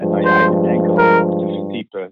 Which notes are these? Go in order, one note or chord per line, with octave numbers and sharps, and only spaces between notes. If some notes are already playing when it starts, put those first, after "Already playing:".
Already playing: G2 F3 G#3
C5
A#4